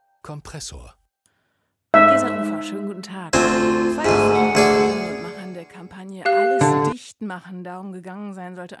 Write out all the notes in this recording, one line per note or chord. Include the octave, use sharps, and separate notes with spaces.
G#2 E5
D2 C4 F4 G#5
D2 G#2 G#5
F#5
D2 G#4 D5
G4 F5 F#6
D3